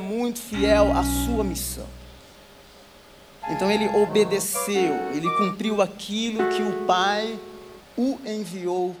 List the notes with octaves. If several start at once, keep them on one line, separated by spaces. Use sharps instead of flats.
B1 C#4
C#2 C#3 F5 G#5 A5
G#2 B2 D#3 F#3 G#3 A3
B4 C#5 F5 D6
C#4 D#4 F#4 A4 F#5
F#4 A#4 D#5 D6
G4
A3 F#4 G#4